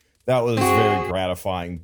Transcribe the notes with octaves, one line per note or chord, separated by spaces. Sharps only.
C4 F#4 G#4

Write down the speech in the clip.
that was very gratifying.